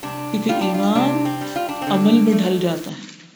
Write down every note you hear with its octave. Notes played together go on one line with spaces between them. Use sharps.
C3 D4
G3 F4
D4
F4
C3 D4
C4
G3
F4
D4
C4
D3
D4
A3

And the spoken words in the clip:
کیونکہ ایمان عمل میں ڈھل جاتا ہے۔